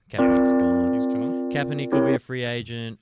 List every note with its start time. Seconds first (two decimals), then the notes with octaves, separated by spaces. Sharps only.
0.18 C4 F4 A#4 D5
1.92 C4 E4 G4 A#4 C#5